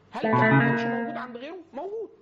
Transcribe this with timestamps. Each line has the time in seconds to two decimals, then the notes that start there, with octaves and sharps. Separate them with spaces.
0.23 A3
0.33 B2
0.42 A3
0.51 C#3
0.60 A#3